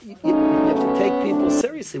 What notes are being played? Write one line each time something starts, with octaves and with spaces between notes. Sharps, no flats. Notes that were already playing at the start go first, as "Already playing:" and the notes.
C#3 F#3 A3 C#4 D#4
B3 C#4
A2 F#3 A3 C4 D4